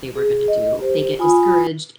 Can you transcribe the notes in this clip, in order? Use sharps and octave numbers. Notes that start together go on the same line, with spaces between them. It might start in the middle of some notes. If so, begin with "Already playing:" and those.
G#4
D#5
G4 C5
F4 G#5 B5 D#6